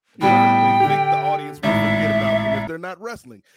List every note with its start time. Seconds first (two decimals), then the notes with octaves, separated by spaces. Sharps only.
0.21 A2 G3 B3 G5
0.80 D3 G4
1.63 G#1 A2 E5